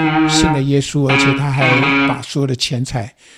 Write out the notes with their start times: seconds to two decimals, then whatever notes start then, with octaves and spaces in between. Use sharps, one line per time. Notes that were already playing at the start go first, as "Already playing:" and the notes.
Already playing: D#3
1.10 C#3
1.62 D#3
1.70 C#3
1.83 C#3